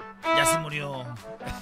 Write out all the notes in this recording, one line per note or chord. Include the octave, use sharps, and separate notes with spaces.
E4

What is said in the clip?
Ya se murió.